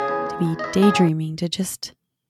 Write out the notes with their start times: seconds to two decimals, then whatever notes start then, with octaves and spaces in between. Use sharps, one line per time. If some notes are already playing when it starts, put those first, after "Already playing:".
Already playing: C#3 G#4
0.08 E2
0.26 E2
0.45 E2
0.59 D#5
0.64 E2 E5
0.82 C#3 G#4